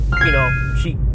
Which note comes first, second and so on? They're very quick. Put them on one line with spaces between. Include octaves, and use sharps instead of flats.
F6 C7 G#6 D#7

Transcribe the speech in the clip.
you know, she